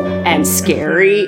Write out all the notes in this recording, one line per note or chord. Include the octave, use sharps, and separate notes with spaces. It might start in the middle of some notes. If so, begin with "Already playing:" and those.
Already playing: F#2 F#3 D5
F#2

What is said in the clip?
and scary.